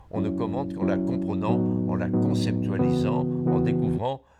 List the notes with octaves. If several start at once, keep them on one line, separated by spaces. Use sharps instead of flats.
F#3 C#4 E4
F#3 C#4 E4
A2 F#3 B3 D#4
A2 F#3 B3 D#4
C#3 E3 B3 F#4
C#3 E3 B3 F#4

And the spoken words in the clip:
on ne commente qu'en la comprenant, en la conceptualisant, en découvrant